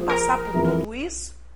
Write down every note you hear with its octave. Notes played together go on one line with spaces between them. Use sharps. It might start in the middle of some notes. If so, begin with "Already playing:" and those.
Already playing: F3 A#3 F4 G#4 C5
A#4
F2 E3 A#3 E4 G#4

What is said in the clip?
passar por tudo isso.